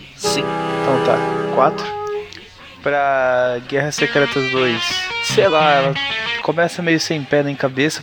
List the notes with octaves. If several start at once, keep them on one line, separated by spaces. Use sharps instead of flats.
C3 E3 G3 G#4
A#3
G4
E3
F4
F#4
A#4
C2
B4
E3
C#4
A3
A#3